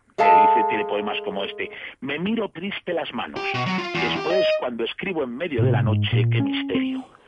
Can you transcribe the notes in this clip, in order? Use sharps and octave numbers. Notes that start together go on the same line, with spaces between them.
G#3 G#4 A4 F5 A5
G4
B2
F#3
F4
E2
G4
D#5
A2 C3
G#2
A#2
C#4
C4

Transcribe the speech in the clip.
que dice, tiene poemas como este. Me miro triste las manos. Después, cuando escribo en medio de la noche, qué misterio.